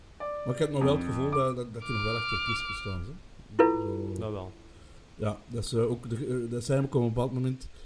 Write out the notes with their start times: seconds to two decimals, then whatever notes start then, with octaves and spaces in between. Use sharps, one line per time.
0.20 D5
0.81 F2
1.32 D6
1.84 D6 F6
3.59 E4 F4 A4 B4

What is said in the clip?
maar ik heb nog wel het gevoel dat, dat, nog wel achter Priske staan. Hè. Zo, Dat wel. Ja, dat, ze ook de, eh, dat zijn ook op een bepaald moment